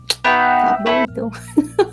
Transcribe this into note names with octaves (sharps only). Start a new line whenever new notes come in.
B3 D#4 F#4 E5 G5
A3 E4 A4